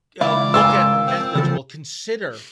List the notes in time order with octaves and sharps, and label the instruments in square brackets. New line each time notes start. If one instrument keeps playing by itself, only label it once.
[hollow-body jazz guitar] C#2 F5 [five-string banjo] E4 [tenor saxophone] D5
[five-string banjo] A#3 F4 G#5 [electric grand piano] E6
[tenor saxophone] C4
[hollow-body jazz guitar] C#3 F3 A4